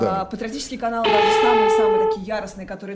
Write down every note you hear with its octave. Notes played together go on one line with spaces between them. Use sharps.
G#4 A4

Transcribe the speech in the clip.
Да. патриотический канал, даже самые-самые такие яростные, которые